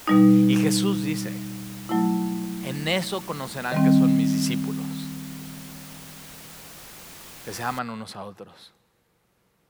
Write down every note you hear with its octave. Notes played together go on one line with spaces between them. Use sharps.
B2 G3 D#4
F#3 A3 E4
D#3 G3 C4